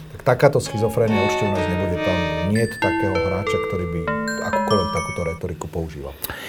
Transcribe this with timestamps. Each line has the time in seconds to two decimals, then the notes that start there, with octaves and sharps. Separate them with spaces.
0.66 C#4
1.07 D#4 F#4 A5
1.55 D3 D#3 D#4
1.96 D#4 D5
2.55 A6
2.82 E4
3.15 B4
3.47 A4
4.07 A3
4.28 G6
4.53 G#3
4.71 D6
4.97 C#7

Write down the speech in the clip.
Tak takáto schizofrénia určite u nás nebude tam. Nie je takého hráča, ktorý by akúkoľvek takúto retoriku používal.